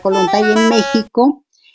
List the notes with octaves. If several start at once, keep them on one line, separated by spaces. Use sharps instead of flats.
A4
G4
F#4
E4
C#4